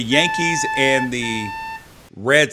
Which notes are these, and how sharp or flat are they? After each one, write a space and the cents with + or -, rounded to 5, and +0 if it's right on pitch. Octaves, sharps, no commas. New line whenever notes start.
A5 -10
A5 +25